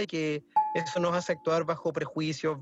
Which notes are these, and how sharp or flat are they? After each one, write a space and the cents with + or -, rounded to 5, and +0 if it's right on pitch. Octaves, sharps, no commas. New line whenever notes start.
A5 -45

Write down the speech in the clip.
y que eso nos hace actuar bajo prejuicios,